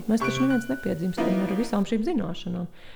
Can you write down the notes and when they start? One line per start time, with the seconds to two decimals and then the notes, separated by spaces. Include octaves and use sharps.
0.20 C3 C#6 F#6 D7
0.50 F#6
1.17 F3 A#3 B3 D#4 E4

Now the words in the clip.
Mēs taču neviens nepiedzimstam ar visām šīm zināšanām.